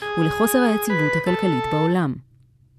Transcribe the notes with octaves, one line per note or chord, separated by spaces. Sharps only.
G#4
B4
A4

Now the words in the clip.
ולחוסר היציבות הכלכלית בעולם.